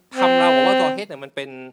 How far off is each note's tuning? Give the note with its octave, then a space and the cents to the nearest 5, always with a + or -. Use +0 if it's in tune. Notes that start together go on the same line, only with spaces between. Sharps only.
C4 -10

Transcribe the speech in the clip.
ทำเรากับว่าซอเฮรเนี่ยมันเป็น